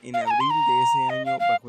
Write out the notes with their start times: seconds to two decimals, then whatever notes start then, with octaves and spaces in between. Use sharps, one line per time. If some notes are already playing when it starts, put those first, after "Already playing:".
0.14 F5
0.21 D#5
0.26 A#5
0.30 G#5
0.40 C6
0.50 A#5
1.10 D#5
1.26 F5
1.40 F5